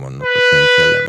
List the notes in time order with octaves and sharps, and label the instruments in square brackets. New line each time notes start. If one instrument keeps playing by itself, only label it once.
[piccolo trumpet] B4